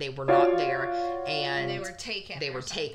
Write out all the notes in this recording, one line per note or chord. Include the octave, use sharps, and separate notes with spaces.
F4 F#4 C#5 D5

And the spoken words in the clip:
They were not there, and They were taken They were something.